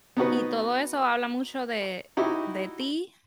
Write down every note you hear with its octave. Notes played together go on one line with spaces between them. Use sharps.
B3 D#4 F#4 B4
D#4 E4 F#4 G4